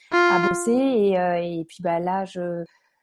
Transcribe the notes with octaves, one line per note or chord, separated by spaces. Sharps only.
F4